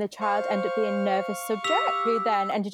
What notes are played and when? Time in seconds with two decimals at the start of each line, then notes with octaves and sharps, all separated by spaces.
0.21 C5 F5 C#6
1.64 G4 E6 B6 F7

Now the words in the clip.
the child ended up being Nervous Subject, who then ended